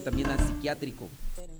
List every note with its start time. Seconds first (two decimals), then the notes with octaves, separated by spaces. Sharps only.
0.13 E4
0.24 D4
0.38 D4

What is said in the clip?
también al psiquiátrico,